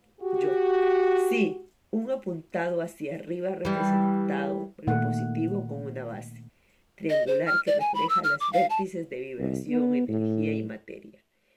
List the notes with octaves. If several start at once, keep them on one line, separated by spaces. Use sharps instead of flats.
F#4 G4
E3 G3
A#2 D#3 A3 F#5
D#5
C5
F6
D5
G#5
B5
E6
F6
D6
F5
A5
C2
B3
A2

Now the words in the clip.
Yo, Sí, un apuntado hacia arriba representado lo positivo con una base triangular que refleja las vértices de vibración, energía y materia,